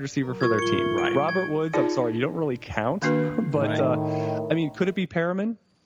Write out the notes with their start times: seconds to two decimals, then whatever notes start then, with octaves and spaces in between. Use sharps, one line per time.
0.23 F#3 A#4
0.41 F4 C#6 G#6
0.59 A2 G3 F4 C#7 G7
0.98 D7
1.29 G#6
1.73 D#4 F4 G#4 D5
3.02 D#3 A#3 D4 F#4 B4
3.54 A2 D#3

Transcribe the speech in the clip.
receiver for their team? Right. Robert Woods. I'm sorry, you don't really count, but Right. uh, I mean, could it be Perriman,